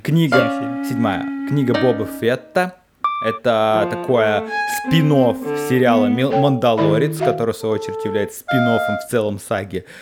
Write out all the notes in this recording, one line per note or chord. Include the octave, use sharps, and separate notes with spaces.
C#4 C#5 D5 F5
D#4 D5
D6
F3
A3
G#5
C4
D3
B3
A4 C#5 G5
D#3 E4 A4 D5 E5 B5
F#4 E5 F5
A4
D#5 F5